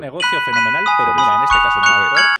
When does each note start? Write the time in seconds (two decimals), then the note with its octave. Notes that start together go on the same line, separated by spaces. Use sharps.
0.20 B5 F#6 B6 D#7 F#7
0.53 B5 F#6 B6 D#7 F#7
0.86 G#5 B5 D#6
1.18 G#5 B5 D#6
1.50 C#6 F#6 C#7 F7
1.83 C#6 F#6 C#7 F7
2.15 F6 G#6 C#7 F#7